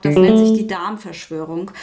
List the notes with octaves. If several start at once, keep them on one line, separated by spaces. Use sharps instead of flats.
D3
F#3
A3